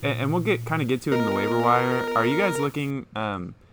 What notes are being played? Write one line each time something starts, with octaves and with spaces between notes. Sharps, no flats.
A#2
B3 F4 A#4 D#5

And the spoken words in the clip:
And we'll get kind of get to it in the waiver wire. Are you guys looking um,